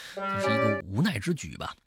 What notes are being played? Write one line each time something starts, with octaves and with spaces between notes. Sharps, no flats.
G3
C#4 G4 D5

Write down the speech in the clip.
这是一个无奈之举吧。